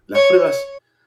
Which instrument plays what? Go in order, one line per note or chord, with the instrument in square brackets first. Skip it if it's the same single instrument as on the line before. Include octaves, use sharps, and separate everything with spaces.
[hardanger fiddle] C#5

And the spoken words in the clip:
Las pruebas